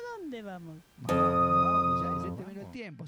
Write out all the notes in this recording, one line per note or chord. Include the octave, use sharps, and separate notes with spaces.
F2 D#6